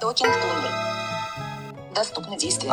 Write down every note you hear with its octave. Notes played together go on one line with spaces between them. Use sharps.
A#4 E5 A5 B5 D#6 E6 G6 C7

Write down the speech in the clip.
Токинг тунер. Доступно действие.